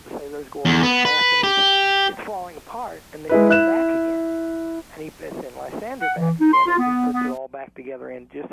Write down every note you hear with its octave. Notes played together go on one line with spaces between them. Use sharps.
E2
B3
B4
G4
G#3 E4 B4
E4 F#6 E7
F#5
E3
D#4
C6
F4
B3
B3